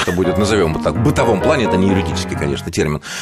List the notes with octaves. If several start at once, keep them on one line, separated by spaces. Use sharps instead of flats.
F2 C#5 F5
D#3
A#3
F2
F2 A#4 C#5
D#3 B4 D#5
A#3 A#4 C#5
F2 G#4 B4
F#2
C#3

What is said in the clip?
это будет, назовем это так, в бытовом плане, это не юридический, конечно, термин.